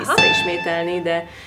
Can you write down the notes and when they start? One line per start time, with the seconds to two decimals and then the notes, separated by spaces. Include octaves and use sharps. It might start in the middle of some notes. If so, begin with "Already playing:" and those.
0.18 A5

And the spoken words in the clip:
visszaismételni, de,